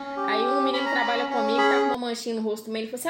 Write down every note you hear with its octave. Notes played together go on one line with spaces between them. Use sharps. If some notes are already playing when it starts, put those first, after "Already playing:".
Already playing: C#4
G4
C#4
C#4 B5
A#5
C#4 B5
C#4
G#4 B5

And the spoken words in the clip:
Aí um menino trabalha comigo, tá com uma manchinha no rosto também, ele falou assim: